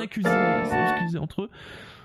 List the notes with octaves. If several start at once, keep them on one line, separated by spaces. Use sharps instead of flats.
D2 G#2 A#3 A4 F5 A6
F#4 A5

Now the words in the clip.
accusé, entre eux.